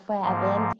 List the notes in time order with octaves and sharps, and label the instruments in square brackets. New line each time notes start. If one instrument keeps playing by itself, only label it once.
[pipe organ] G#2 F3 A#3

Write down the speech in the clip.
vorher erwähnt,